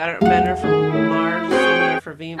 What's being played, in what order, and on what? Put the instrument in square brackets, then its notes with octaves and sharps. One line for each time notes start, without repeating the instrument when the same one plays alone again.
[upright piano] B1 E2 [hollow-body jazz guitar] F5 F#5
[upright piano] D#3 [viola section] G#4
[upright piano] A3 A4 C#5 [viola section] E4
[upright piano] C4 [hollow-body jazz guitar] F#4 C5 [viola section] G#4 C#5 G5